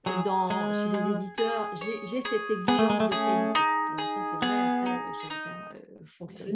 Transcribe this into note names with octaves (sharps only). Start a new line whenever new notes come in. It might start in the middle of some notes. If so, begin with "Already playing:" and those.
F#3 G#4
G#3 G#4
G#4
G#4
C#5
G#4
B3 G#4
A3
G#3
A3
A3 C#4 G#4
D#4
G#4
B3 G#4
D#4
D#4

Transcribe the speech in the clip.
dans, chez des éditeurs, j'ai cette exigence de qualité. Alors ça, c'est vrai, après, euh, chacun euh, fonctionne.